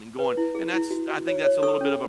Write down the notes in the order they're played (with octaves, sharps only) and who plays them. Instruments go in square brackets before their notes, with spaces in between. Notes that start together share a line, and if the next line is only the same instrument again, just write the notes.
[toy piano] B4
E4
G#4
E4
F#4
F#4
C#5
C#5
A4 C#6 E6
C#4